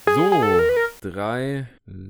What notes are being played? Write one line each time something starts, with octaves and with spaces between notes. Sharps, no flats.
G#4
G#4
A4
A#4
B4
A#4